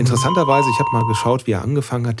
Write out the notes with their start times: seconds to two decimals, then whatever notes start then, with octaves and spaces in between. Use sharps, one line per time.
0.17 C6
0.28 B5
0.40 C6
0.51 A#5
0.63 A#5